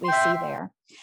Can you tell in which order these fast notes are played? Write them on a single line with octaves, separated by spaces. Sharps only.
C6 G5 E5